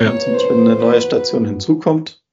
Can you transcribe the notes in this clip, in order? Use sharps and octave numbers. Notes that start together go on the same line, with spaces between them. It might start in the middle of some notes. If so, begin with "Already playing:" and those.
Already playing: G3 A#3 C#5
E3
F#4 C5
B3
F#3 B4
F#3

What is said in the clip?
ja. wenn zum Beispiel eine neue Station hinzukommt.